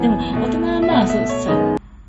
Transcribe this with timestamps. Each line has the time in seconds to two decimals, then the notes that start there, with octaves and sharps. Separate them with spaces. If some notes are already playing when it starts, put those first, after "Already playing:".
Already playing: F#2 E3 B3
0.33 B2 A3
0.82 E5
0.91 B2 A3 F#5
1.10 E5
1.29 C#5
1.48 F#2 D#3 G#3 B3 D#5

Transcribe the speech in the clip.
でも、大人はまあ、そうさ、